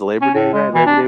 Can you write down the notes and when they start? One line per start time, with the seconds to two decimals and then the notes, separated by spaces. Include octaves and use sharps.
0.21 C#4
0.34 A2
0.53 G#3
0.74 E3
0.86 D4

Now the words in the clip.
labor day right labor day